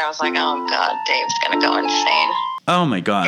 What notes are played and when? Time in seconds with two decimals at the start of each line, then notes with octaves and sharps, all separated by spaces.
0.22 C4 F4 A4
0.44 B5
0.66 A#5
0.88 A5
1.10 A#5
1.31 A#5
1.53 D4 F4 A4
1.85 G#5
1.94 A5
2.02 A#5
2.10 B5
2.18 C6
2.35 C6